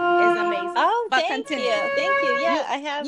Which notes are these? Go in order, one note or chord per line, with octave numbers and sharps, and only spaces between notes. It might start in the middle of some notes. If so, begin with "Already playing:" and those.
Already playing: F4
C#5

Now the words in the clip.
is amazing. Oh, but thank continue. you, thank you. Yeah, You- I have.